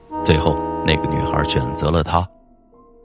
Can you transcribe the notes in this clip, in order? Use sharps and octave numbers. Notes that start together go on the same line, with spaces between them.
E2 D#4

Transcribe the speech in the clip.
最后那个女孩选择了他。